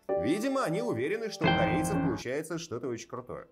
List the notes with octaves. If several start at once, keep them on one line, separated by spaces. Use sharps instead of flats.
G4 D5
G#1 F2 E3 C5 G5
C#4